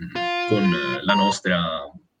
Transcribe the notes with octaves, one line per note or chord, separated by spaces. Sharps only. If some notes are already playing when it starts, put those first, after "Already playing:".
F4
A#5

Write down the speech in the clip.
con la nostra